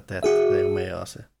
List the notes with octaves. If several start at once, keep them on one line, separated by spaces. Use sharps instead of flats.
F#4 G#4 E5